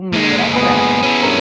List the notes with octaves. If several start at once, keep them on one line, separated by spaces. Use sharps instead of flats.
A#2 G#3
B3 G#4
C#4 E4
G2 A#4 C#5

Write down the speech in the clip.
méretre?